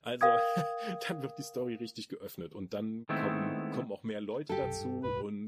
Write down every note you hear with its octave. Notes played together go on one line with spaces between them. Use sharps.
A#4 F5 G5 D#6 G#6
D#3 G#3 A3 B3 C4 E4
G4 A4
B1 F#2 C3
G2
D#1 C2 G#2 B4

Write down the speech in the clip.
Also, dann wird die Story richtig geöffnet und dann kommen, kommen auch mehr Leute dazu und